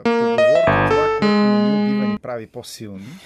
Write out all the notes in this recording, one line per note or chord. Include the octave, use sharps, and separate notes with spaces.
A#3
D#5
E5
G1
A4
G#3